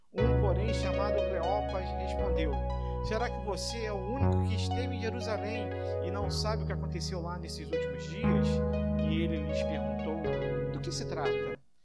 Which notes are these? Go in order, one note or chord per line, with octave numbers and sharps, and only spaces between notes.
C#2 B2 F#3 B4
C#5
D#5
C#5
D#5
F#5
G#5
B1 B2 F#3 B4
C#5
G#5
B5
G#5
G#5
F#2 F#3
F#5
D#5
C#5
B4
G#4
D#2 D#3 F#3
B4
D#2 D#3 G#3
D#5
D#5
D#5
C#5
G#5
F#5
C#5
G#1 F#2 C#3 G#4
B4
G#4
G#4